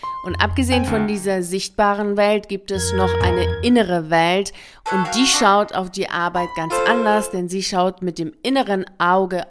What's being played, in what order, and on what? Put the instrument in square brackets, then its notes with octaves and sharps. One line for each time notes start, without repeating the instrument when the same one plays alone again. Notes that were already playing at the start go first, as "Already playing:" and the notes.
[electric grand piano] C6
[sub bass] F2
[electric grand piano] C4 G5 G#5
D2
[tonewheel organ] F2 G#6 [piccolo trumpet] A#4
[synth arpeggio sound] E2 G#2 G#5
[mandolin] A4 B4 C#5 F#5
F#4 F5 G5
D4 F4 A4 A#5
[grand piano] B5
[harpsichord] F4 A4 C5